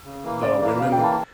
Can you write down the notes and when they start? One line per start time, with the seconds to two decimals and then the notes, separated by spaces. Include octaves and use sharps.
0.05 C#3
0.24 E3 A#3
0.42 C#3 D5
0.61 E3 A#3
0.80 C#3 F5
0.92 G5
0.98 E3 A#3
1.04 A5